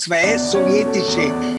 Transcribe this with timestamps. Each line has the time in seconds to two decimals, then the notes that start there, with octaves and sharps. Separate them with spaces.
0.23 E2 D4 D5
0.44 E2
0.55 C#4 C#5
0.65 B2
0.86 A3
1.08 E2
1.18 D4 D5
1.29 E2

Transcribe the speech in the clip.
zwei sowjetische